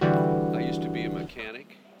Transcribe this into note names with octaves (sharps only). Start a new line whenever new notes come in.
D3 E3 G3 F#4